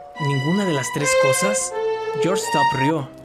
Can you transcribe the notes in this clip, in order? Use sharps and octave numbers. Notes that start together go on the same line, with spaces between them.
B5
C5
A4
A#5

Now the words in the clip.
¿Ninguna de las tres cosas? George Stop rió.